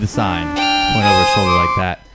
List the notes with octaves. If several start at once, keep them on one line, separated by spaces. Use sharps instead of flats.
D4
G5 F6
C5 G#5 D#6
C6 D6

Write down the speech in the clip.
the sign." She pointed over her shoulder like that,